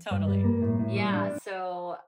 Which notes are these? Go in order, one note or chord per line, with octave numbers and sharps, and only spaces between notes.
G2
G3
A#3
A2
A2
G3
D4